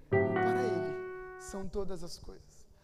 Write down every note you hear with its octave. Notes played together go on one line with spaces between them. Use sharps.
A2 F#3 C4 G4
F#4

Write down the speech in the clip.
e para ele são todas as coisas.